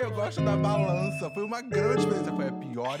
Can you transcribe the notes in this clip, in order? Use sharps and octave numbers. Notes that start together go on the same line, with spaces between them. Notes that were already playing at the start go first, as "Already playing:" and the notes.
A2
F#2 C3 D#3 C4
D3 E5 D#7
E7
G2 D3 G#4 A4 E6 C7
F#3 A3 D4 D#4